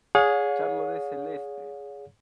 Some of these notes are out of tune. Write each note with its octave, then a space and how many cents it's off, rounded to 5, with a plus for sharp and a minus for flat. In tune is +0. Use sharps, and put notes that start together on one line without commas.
G#4 +0 C#5 +35 F5 +45